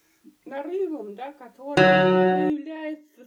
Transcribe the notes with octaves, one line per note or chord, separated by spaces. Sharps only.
F#3